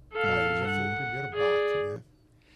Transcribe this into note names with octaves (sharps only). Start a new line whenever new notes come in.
A4 F5
F#5
G#4 D5